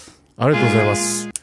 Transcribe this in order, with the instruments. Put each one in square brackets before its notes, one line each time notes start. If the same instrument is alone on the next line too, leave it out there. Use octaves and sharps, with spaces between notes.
[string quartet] A#2 G#3 F4 G#4